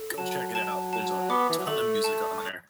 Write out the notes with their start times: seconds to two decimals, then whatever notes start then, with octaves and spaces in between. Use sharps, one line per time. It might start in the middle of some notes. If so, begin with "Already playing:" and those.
Already playing: A4
0.18 F#3 A5
0.55 A5
0.93 A5
1.30 B3 D6
1.49 E3
1.58 F#3
1.67 A3 A4
2.04 A5